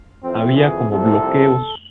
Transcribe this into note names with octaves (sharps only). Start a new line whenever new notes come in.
F2 E3 C4
G#4
C2 C3 F3 A4